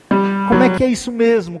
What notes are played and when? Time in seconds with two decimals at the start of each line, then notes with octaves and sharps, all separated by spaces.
0.11 G3
0.52 F#3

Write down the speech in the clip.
Como é que é isso mesmo?